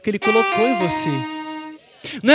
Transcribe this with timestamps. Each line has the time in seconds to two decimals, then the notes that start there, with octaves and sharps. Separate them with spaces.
0.22 G4
0.51 F4
0.80 D#4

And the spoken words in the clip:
que ele colocou em você. Não